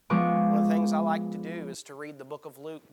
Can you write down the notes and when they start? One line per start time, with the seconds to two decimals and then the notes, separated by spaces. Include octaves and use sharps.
0.10 F3 G#3 B3 C#6 D6